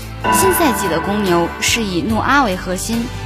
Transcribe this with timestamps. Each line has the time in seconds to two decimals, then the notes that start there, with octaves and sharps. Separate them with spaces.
0.24 C2 A3 A5 B5 F#6 F7